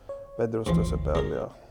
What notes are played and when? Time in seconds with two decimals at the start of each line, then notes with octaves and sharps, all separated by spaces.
0.09 C#5
0.66 G#1 D2 G#2 E3 F3 C6
0.86 G1 D2
1.15 G#3 G#4 A#4